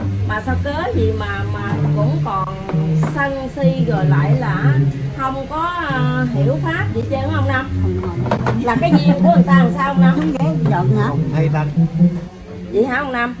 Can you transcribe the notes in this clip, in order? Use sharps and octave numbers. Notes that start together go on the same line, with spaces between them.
G2
F2
F#2
G#2
G#2
A2
D3
D#3
E3
D#3
D3
C#3
D3
D3
C#3
C3
C#3
D3
C#3
G#2
G#2
G2
F#2
B2
D3
F3
F3
F#3
F3
F3
F3
D#3
C#3
B2
C3
D#3
D3
E3
F3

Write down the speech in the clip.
Mà sao cớ gì mà mà cũng còn sân si rồi lại là không có uh, hiểu pháp gì trơn không năm là cái duyên của người ta làm sao không năm? Không dễ giận hả? Không thấy tánh vậy hả ông năm?